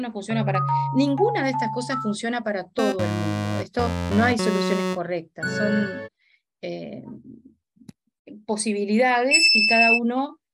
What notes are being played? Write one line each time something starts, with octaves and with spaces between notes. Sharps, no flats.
C#3
D#6
A#5
G#5
A5
E6
C4
G#2
F2
G2
F#3
F#3
G#2 C3 F#3 A4 C#5 F#6
E7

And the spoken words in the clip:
no funciona para, ninguna de estas cosas funciona para todo el mundo. Esto no hay soluciones correctas, son eh, posibilidades y cada uno